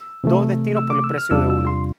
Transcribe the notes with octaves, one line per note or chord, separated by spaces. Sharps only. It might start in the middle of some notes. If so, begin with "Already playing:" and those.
Already playing: E6
C3 E3 A3
E6
D6
E6
F6
E2 C3 G3 D4 F4 E6
E6
C6